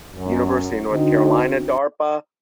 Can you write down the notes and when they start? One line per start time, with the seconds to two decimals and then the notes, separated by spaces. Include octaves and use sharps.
0.13 F#2
0.89 D3 C4 D#4 F#4